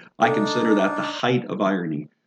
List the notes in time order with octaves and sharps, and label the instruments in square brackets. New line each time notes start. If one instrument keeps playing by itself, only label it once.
[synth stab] A3 [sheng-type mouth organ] D4 D#4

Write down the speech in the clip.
I consider that the height of irony.